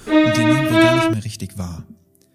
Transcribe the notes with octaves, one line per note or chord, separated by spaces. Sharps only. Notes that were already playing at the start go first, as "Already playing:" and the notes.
D#4
E4